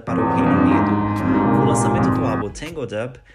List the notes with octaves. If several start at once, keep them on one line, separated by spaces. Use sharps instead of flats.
F2
E2
F2
G2
F2
G2
G#2
F2
G2
G#2
C3
A#2
A#2
G#2
A#2
G#2
F2